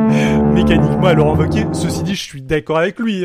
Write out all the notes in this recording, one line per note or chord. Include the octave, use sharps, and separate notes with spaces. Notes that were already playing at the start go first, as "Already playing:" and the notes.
Already playing: A3
D3
D2
D2
D2
D3
D3
D2
F2 D#3
F2
F2
F2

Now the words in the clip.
mécaniquement à Laurent Wauquiez. Ceci dit, je suis d'accord avec lui.